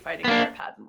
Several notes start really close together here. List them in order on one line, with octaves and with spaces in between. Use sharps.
B3 A#3 D4